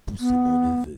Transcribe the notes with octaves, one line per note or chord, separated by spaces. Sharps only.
B3